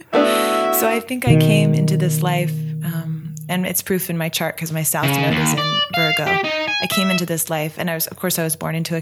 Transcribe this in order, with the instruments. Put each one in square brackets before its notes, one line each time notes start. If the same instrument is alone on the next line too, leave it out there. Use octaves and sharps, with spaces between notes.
[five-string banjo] A3 B3 D4 [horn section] E4 F#4 E5
[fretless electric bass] B2 D#3
[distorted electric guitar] C#3
D#2
D5
F5
G4
D#4
G#5
E5